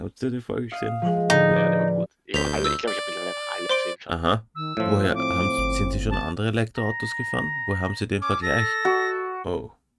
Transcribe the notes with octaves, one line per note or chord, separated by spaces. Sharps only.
F5 D#6
F3 G#3
A2 D3 D#4
B4 D5
D2 G6 B6 F7
E6
D5
C5 C6 D7
D#3 E6
A2 F3 F4
C4 D6
G1
A5
A#5
C#4 D6
A4 A#6
F#4